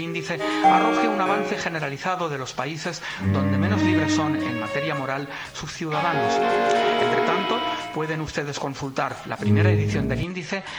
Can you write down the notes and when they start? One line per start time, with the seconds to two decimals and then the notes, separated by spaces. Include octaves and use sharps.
0.05 G4
0.40 G#3 D#4
0.64 F#3 A#3 G5
1.25 C#3
3.21 G2
3.74 D#4
4.38 C#5
5.93 F#3 C#4 G#5
6.13 A#3 F#4 G#4 F5
6.43 D4 C5
6.76 D#4 E4
9.41 G#2
9.80 A#1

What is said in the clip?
índice arroje un avance generalizado de los países donde menos libres son en materia moral sus ciudadanos. Entre tanto, pueden ustedes consultar la primera edición del índice